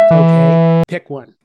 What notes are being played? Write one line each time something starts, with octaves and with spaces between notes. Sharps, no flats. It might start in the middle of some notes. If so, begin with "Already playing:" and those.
Already playing: E5
E3